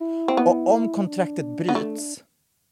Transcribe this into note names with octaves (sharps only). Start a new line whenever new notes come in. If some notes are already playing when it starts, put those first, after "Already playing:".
Already playing: E4
C4
B3
D4
B3
A3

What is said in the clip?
Och om kontraktet bryts,